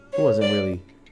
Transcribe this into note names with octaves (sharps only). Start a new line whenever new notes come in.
C#5
D5